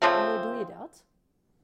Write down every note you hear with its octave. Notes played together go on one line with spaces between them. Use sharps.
C#3 F3 A3 C4